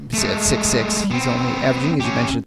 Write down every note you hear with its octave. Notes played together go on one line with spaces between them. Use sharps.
G#3 A3
B3 C4
C#4 G4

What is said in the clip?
at six six, he's only averaging, as you mentioned,